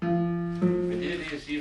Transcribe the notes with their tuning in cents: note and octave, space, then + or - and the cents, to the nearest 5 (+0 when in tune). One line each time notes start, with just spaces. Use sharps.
F3 -30
F3 +30